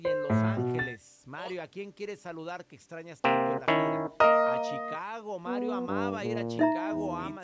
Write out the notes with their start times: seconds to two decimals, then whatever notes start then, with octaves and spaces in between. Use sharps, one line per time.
0.05 C5
0.30 A2
0.57 B2
0.79 A6
3.24 C3 A#3 C4
3.68 D#3 C#4 E4
4.20 A#3 A#4 D#5
5.46 B3
5.88 G2
6.22 A#2
6.59 D#4 E5 A#5
6.92 E2